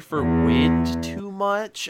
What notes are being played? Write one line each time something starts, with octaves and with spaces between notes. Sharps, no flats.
E2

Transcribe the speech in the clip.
for wind too much?